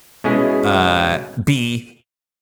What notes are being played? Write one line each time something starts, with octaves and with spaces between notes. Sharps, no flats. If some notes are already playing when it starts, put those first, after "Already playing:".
B2 G#3 C#4 E4 G#4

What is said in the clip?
uh, Bi,